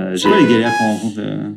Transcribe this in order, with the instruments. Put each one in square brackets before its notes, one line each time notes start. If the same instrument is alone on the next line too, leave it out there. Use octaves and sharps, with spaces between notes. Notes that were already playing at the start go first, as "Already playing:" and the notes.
[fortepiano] F3 B5 [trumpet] B4
[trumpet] G#5